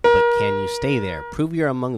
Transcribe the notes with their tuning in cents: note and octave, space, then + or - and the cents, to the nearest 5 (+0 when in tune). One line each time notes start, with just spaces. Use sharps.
A#4 +30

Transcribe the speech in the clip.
but can you stay there? Prove you're among